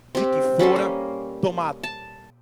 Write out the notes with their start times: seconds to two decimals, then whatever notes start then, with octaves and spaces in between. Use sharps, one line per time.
0.15 C4 G4
0.59 G3 C#4 A4 C6
0.76 A#3
1.83 A5